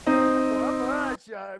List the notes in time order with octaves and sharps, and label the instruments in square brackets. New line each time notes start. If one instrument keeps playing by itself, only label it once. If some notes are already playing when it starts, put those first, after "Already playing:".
[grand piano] C4 D#4